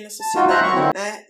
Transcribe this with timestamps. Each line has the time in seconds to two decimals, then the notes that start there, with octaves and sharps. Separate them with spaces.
0.20 A5
0.35 D#4 F4 F#4
0.50 C5 E5 A#5 F#6
0.63 F#3 C#6
0.75 D3 D#3 C4 E4